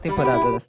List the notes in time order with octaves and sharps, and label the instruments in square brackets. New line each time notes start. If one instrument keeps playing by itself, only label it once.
[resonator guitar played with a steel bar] G3
B3
G4
E4
G4